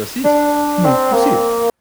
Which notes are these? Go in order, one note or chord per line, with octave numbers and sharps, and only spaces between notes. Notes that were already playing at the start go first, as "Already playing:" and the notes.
D4
C4
A#3